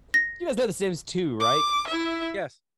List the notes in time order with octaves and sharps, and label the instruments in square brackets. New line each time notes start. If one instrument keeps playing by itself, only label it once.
[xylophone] A#6
[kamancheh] D6
E4 E5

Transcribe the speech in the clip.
you guys know The Sims 2, right? Yes.